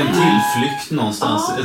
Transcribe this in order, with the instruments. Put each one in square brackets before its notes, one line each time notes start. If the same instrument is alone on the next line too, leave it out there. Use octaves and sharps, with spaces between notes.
[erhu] G#5 [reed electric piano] B5 G6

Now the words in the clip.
En tillflykt någonstans, Ja.